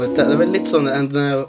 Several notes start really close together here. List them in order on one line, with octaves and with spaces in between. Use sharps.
B4 C#4 F4 D#4 A#3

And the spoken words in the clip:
vidt det. Det var litt sånn eh,